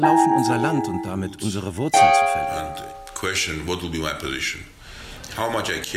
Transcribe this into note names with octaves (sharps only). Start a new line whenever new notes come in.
E4 G5 G#5 A#5
G#4 A#4 C#5 F5 G5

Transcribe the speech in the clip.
laufen, unser Land und damit unsere Wurzeln zu verlieren.